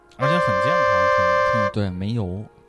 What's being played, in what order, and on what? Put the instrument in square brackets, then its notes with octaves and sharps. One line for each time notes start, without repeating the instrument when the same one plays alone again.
[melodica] C5 D5